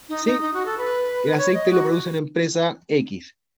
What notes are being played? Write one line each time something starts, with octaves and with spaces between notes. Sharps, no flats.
D#4
D#4
D#4
F#4
A4
B4
C#5
D#5
F#4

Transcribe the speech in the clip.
¿Sí? El aceite lo produce una empresa X.